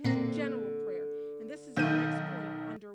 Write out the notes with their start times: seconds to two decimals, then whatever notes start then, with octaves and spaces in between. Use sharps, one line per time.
0.04 A#2 D3 A#3 C4
1.77 B1 D#3 F5 G6 D#7